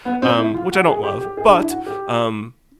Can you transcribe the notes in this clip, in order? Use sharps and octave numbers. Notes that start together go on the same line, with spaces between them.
B3
C4
E4
F4
F#4
G#4
G4
G4
G#4
D4
E4
F#4
G4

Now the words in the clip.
um, which I don't love, but. Um,